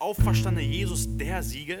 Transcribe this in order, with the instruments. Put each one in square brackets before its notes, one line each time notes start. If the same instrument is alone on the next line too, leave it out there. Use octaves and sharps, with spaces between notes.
[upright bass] A#1 A2